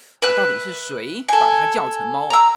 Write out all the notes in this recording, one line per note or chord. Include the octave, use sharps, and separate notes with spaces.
B4 E5 F#6
A4 G#5
A#5 E6